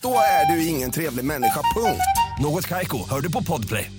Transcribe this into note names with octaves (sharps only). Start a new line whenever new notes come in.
G5
G5
A#5
F#5
F#5
G5
A#5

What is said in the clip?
Då är du ingen trevlig människa, punkt. Något Kaiko, hör du på Podplay.